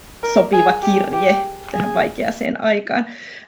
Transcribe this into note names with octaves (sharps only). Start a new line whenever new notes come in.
A#4
G#4
G4
G4
G#4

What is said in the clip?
sopiva kirje tähän vaikeaseen aikaan.